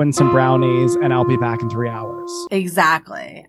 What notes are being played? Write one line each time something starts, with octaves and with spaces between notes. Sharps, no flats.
F4 D5 D#5 E6